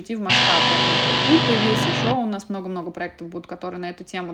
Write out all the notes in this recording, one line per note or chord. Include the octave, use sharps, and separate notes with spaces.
D2 B2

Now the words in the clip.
идти в масштаб. Поэтому вот, вот клуб появился, еще у нас много-много проектов будут, которые на эту тему,